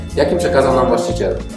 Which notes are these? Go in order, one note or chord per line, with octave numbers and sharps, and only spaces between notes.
F3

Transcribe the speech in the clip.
jakim przekazał nam właściciel.